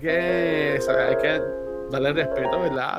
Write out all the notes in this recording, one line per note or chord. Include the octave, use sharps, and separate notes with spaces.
C4 F4 G#4 C5 E5
A#4 C#5
C4 F4 G#4 A#4
C5
C#4 F4 G#4 C5 E5
A#4 C#5
C#4 F4 G#4 C5
C#4 F4 G#4
C#4 F4 G#4 C5
C5 E5
A#4 C#5
C4 G4 G5 A#5